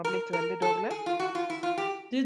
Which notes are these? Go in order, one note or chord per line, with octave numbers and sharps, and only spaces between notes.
A#4
A#4
A4
G#4
F4
F#4
F4
E4
F4
G4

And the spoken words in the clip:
har blitt veldig dårlig? Du,